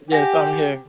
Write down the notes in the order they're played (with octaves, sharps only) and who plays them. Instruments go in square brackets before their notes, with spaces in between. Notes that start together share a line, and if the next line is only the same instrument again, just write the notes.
[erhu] G4 [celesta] F#5 G#5 A#6